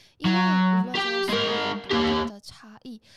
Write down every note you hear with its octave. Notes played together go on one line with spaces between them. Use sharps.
F#3
G4 G5
G#3 A#4
A#3 G4